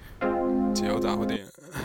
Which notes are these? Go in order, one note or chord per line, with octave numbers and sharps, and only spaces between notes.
G#3 C4 F4